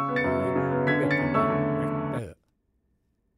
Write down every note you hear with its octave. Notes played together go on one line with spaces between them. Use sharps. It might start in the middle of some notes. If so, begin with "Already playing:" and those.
Already playing: C#3 C#6 E6
B3
A6 C#7
F#2
F#3
C#3
B3
D3 G#6 B6
C#4
A6 C#7
E2
A3 C#6 E6
D3